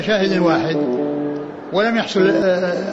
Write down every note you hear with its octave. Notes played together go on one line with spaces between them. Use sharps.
F#3
E3
D3
B2
D3
E3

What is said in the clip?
شاهد واحد ولم يحصل